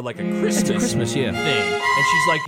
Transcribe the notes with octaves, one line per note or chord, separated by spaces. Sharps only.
F3 G#3
A#2
G#4 F5
B5 C6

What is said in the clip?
like a Christmas. It's a Christmas, yeah. Thing. And she's like,